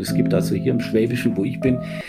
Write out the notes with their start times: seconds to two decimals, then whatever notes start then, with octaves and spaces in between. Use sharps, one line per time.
0.07 A2 E3 G#3 C4 E5
1.62 D#5